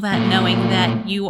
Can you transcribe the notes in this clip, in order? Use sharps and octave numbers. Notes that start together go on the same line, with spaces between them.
A#2 A3